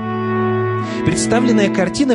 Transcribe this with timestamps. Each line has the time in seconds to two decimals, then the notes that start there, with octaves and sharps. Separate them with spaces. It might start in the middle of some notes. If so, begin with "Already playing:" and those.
Already playing: A2 A3 F#4
0.87 B2 A3 E4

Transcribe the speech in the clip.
Представленная картина